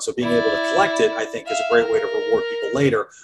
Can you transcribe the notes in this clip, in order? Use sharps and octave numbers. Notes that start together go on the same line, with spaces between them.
E4 D5
E5 F5
A#4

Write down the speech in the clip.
So being able to collect it, I think, is a great way to reward people later